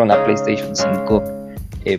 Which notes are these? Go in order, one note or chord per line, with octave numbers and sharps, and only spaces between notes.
C#3 G#3 C#4 D#4 G#4
C#3 G#3 C#4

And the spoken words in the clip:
una PlayStation 5 eh,